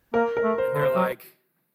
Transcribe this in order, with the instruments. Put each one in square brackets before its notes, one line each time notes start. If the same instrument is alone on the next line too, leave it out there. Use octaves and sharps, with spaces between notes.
[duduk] A#3 [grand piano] A#4
[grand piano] A#4
[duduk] A3
[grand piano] C5
[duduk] D3
[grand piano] C5
[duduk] F#3